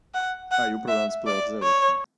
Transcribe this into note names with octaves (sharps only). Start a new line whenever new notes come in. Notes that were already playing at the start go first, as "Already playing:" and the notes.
F#5
F#5
E5
D5
C#5